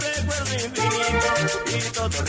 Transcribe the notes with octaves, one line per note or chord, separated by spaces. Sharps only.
A4
D6
F5
A#4
D5